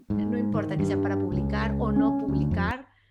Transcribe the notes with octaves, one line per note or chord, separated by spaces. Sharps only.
G#2
D#3
G2
C#2
C#4
D2
F2